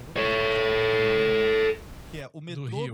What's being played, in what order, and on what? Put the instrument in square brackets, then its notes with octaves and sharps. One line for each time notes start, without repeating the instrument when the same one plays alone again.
[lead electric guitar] A4 C#5